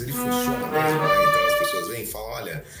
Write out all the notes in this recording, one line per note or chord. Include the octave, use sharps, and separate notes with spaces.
B3
D#3
D5